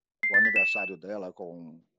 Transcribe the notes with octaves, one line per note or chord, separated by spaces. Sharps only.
C7
A6
B6
E7